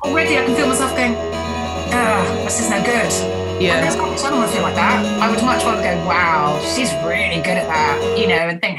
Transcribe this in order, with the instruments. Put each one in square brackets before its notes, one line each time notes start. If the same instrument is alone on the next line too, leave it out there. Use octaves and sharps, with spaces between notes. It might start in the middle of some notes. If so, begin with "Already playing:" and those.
[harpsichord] F#2 C#4 F#4
E3
F#4 B4
F#2
E3 G#4
F#4
E2 E4 G#4
E2
E3
E2
E2
E2 B3 E4
B3
B2
B3
E2 C#4
E3 C#4
C#4
F#2
C#4
F#2 B3
E2 C#4
B3
B2
C#4
E2
E2 B3 E4
E3 B3 E4
G#4
E2 C#4 F#4
F#2 C#4 F#4
E3
F#2
E3
E2
E2
E4
E2 C#4 F#4
E3
E2
E3 E4 G#4
F#2
G#4 C#5
F#2
G#2 G#4 C#5
E3 G#4 C#5
G#2 G#4 C#5
E3 F#4 B4
C#4 F#4
E2
C#4
E2 B3 E4
E3 C#4 F#4
E2
E2
F#2
E3
F#2
E3 G#4
B4
E2 E4 G#4
E2
E3
E2
E2
E2
E3
E2
F#2 C#5
E3 B4
F#2 G#4 C#5
E3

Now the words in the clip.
already I can feel myself going, ah, this is no good. Yeah. I don't want to feel like that. I would much rather go, wow, she's really good at that, you know, and think,